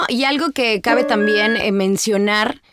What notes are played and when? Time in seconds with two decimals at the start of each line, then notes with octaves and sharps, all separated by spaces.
0.88 D4 C#5 D#5
1.21 G#6